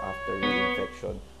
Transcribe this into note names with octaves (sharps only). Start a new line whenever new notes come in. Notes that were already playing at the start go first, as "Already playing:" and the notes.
Already playing: C#5
B3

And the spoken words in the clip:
after reinfection